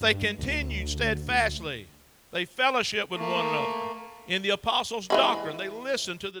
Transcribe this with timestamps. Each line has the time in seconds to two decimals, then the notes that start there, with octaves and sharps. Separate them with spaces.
0.01 G2
0.38 D2
3.14 A3 A#3
5.10 E3 G#3 E4